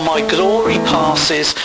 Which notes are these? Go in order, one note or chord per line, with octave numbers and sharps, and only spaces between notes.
A3
A3
E2
D3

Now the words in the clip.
my glory passes,